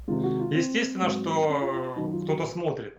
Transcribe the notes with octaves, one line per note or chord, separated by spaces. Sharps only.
C3 D#3 G#3 F4
F#4
F4
C4
G#2 F#3
C#4
F4
F4
F#2 D#3 F#3 D#4
F4
F#4